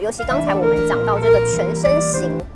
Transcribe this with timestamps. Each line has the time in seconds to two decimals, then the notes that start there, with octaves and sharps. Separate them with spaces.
0.19 F5
0.31 E3 A3 D4 E5
0.46 D5
0.55 A4
0.62 A#4
0.92 A#2 F3 C4 F4
1.16 A4
1.22 A#4
1.53 E3 G3 A#3 F4
1.84 D5
2.14 E3 A3 D4 G4 C5